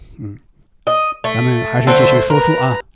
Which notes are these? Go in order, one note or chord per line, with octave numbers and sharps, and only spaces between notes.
D#5
A3
D3 A3 C4 A4 C5
A#4 B4 A#5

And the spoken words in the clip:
嗯，咱们还是继续说书啊。